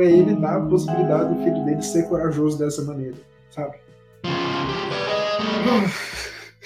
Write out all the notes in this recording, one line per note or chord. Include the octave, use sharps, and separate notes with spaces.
D#3 E3 G3 G#3 A#3 D#4
G#3 C4 G#4 E5 F#5 G5
C#3 F3
C#2 G4
B4 D5
G#4 D#5
G3 A3
B3 C5